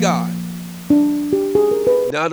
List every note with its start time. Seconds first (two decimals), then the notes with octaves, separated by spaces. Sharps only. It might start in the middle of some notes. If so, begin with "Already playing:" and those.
Already playing: F3 A#3
0.90 D4
1.33 G4
1.55 G#4
1.71 A#4
1.87 B4